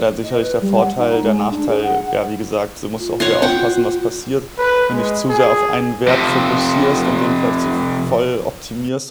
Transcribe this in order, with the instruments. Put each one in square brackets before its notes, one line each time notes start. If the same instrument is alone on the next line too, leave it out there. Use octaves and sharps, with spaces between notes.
[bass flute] D#5
B4
G3
F#5
D#4
G#3
D4
G#4
F#5
[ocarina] F4
[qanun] C#5 F#5 C6
F#5 G5 C6
[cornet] B4
G#3
G#4
[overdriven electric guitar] F2 C3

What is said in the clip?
dann sicherlich der Vorteil. Der Nachteil, ja, wie gesagt, du musst auch sehr aufpassen, was passiert. Wenn du dich zu sehr auf einen Wert fokussierst und den vielleicht so voll optimierst,